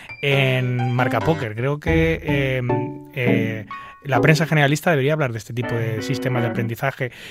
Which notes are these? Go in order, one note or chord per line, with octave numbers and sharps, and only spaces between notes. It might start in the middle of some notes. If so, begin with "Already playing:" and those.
D7
G3
G5
C4
G2
G1 D#2 D#3 E4 G#5 A6
A#1 D4 D#7
C#3 D4 F#4 A5
C#3 G3 A3 A#3 C#4
C#6 D#6 F#6 A#6 D#7
C#4 F4 G4 G#4 B4
B3 D4 A4 D5 D#5
C3
C4 F#4 B4
A#3 E4 F#4 A#4 C#5 F#5
G3 A3 B3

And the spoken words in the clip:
en Marca Póker. Creo que eh, eh, la prensa generalista debería hablar de este tipo de sistemas de aprendizaje